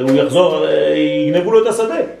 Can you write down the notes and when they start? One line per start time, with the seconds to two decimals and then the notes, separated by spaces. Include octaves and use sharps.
0.03 C5
0.31 C5
0.59 C#5
0.87 C5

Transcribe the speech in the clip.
הוא יחזור, אה, יגנבו לו את השדה.